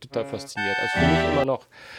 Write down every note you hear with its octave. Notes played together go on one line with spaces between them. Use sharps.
C#3
F#5 A5 G6
E2 G4 D5 E5